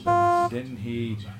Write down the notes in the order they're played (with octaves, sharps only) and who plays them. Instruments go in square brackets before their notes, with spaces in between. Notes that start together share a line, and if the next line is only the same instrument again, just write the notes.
[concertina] F4